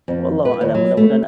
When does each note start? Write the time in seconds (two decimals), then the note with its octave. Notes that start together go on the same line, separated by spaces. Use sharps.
0.08 F2
0.45 B4
0.61 D#2
0.74 F#3
0.97 A3